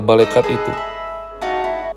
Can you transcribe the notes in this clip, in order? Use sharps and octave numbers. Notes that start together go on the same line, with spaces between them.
D#4 A4 D#5
G#4 A4 B4 D#5
E5 B5
D#4 F#4 F5 A5
E4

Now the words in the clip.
malaikat itu.